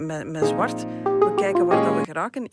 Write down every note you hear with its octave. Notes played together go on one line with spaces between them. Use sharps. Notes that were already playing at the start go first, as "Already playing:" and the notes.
Already playing: D#4
A#2 F3 C4 D#4 G#4
G4
G#4
G4
F4
A#2 G#3 C#4 G4 G#4 D#5